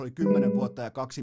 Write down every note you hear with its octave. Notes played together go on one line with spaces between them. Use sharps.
G3 G#3 B4